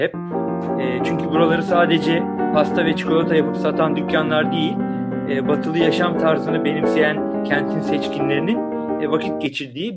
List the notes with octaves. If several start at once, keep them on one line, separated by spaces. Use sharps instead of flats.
F3
A#3 C#4 E4 G4
F3
A#3 C#4 E4 G4
F3
A#3 C#4 E4 G4
F3
A#3 C#4 E4 G4
G3
A#3 D4 F#4
G3
A#3 D4 F#4
G3
A#3 D4 F#4
G3
A#3 D4 F#4
F#3
A#3 D4 F4
F#3
A#3 D4 F4
F#3
A#3 D4 F4
F#3
A#3 D4 F4
B2
G3 C4
B2
G3 C4
B2
G3 C4
B2
G3 C4
G3
B3 E4 A4 C#5
G3
B3 E4 A4 C#5
G3
B3 E4 A4 C#5
G3
B3 E4 A4 C#5
G#3
C#4 E4 G4
G#3
C#4 E4 G4
G#3
C#4 E4 G4
G#3
C#4 E4 G4
A#3
D#4 G4
A#3
D#4 G4
A#3
D#4 G4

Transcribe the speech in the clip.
hep. E, çünkü buraları sadece pasta ve çikolata yapıp satan dükkanlar değil, e, batılı yaşam tarzını benimseyen kentin seçkinlerinin e, vakit geçirdiği